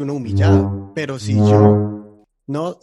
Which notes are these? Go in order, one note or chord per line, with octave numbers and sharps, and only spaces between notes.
G2
G#2